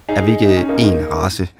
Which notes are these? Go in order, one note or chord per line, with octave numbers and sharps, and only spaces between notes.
D#4 G#4
D#4
C#4
A#3 D#4
A#3 D#4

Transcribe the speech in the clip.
Er vi ikke en race?